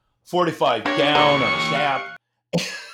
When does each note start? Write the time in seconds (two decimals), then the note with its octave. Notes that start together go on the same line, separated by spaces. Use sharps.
0.86 D4 G4 C#5 D6 G#6 A#6
1.15 D2 A#2 C#3 D#4 G4 C#5 C#6
1.75 F5 F#6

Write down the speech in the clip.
45 down on a snap.